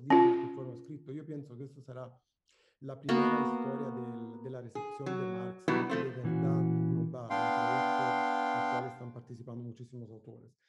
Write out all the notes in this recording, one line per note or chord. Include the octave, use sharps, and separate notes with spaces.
C#4 F4
A#3 B3 F#4
G#4
F#3
B2 F#3 G3 B3 E4 F#4
F3 A3 C4
A#2 E3 C#4 F#4
B3 D4 F5 G5 C6